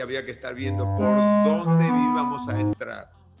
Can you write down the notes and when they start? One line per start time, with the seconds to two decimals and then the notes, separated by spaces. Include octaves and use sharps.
0.54 G2
0.99 G#3
1.64 E3
1.88 B3
2.47 G#2